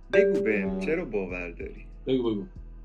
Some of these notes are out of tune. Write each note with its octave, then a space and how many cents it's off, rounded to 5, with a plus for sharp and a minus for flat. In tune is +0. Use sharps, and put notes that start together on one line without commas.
G4 +25 D5 -15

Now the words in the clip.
بگو بهم چرا باور داری؟ بگو بگو.